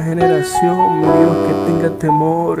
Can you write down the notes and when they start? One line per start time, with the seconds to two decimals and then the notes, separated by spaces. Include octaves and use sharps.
0.21 F#4
1.02 G2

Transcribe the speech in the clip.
generación, mi Dios, que tenga temor